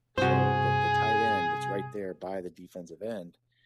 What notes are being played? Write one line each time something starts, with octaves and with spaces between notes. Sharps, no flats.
G2 C3 F#4 G#4 C5